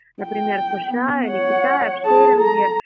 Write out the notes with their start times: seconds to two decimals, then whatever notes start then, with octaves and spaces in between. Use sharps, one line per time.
0.23 G5
0.92 B3
1.27 C#5 F#5
2.05 G#4 A5
2.37 A4 A#5